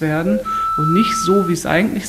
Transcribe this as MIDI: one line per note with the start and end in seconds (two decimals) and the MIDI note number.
0.25 0.41 72
0.44 1.49 88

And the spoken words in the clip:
werden und nicht so, wie es eigentlich